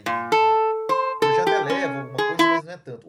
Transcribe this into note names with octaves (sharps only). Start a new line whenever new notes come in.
A#2
A4
C5
A4
G4
C#4
G#4
E4